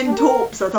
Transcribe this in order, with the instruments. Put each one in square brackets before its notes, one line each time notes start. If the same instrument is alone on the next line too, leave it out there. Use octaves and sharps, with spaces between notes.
[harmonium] D4
G4
A#4